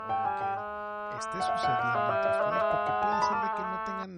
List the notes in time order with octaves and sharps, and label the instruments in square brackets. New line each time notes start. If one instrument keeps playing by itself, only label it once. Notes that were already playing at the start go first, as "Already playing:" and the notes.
Already playing: [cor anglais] A3
[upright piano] G5
[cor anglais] G3 [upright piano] G#5
[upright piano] G5
[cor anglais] G#3
A3
[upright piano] F#5
F5
F#5
[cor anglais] A#3 [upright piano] F#5
[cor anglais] G#3 [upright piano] F5
[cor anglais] G3 [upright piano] E5
[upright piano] E5
[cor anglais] G#3 [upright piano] D#5
[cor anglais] A3 [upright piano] E5
[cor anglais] G#3
[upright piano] F5
F#5
G#5
A5
B5
[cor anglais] A#3 [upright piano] A5
[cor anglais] A3
G#3
A3